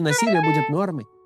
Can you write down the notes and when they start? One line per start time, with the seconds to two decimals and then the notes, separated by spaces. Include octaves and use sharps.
0.10 B4
0.18 A#4
0.27 E5
0.35 G#5
0.43 A4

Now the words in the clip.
насилие будет нормой,